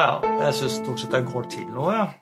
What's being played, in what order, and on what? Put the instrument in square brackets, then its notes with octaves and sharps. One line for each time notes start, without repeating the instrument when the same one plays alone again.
[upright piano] A3 [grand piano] A4
[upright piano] A3
F3
F3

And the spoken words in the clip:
ja. Jeg syns stort sett jeg går til noe, ja,